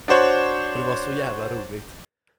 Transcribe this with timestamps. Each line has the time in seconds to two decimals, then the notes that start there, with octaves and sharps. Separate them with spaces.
0.08 D4 F#4 C5 C#5